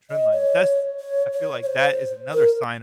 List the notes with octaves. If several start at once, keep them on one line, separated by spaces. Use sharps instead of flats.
D#5
C#5
C#5
C#5
C#5
C5
A#4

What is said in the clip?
trend line and tests it. I feel like that is another sign